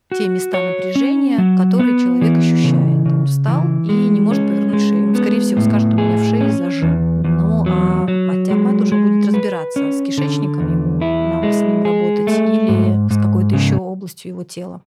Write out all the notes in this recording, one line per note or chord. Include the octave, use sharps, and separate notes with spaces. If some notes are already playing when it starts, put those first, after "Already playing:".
F#4
C#5
C#4
F#3
B3
E3
C#3
C#3
E3
G#3
C#4
G#3
B3
A2
G#4
C#4
E2
E2
F#3
F#3
G#3
G#3
B4
C#4
D3
E2
E4
G#3
G#4
A3
G#2
G#2
C#3